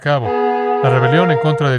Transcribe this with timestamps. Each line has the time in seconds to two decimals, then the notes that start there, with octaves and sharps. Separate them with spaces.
0.24 B3 G#4
0.84 A#4 F5